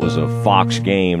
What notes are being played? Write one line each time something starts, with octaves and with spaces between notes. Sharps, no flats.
A#2 A#3